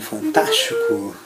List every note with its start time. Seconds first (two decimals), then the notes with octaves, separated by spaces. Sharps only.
0.22 D#4
0.34 G#4
0.46 A4
0.57 C5
0.69 A#4